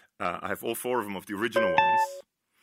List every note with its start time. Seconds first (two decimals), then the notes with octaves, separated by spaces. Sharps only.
1.56 F#4 C#5
1.78 A5